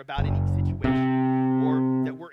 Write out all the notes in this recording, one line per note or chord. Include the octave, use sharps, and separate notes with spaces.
F#1
C3